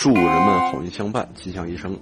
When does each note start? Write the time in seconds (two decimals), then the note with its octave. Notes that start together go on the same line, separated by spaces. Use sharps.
0.16 C4 F4 F#5 C6